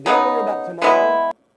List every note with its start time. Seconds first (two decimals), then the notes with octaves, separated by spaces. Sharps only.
0.06 C#3 F#3 B3 D#4
0.82 E3 G#3 B3 E4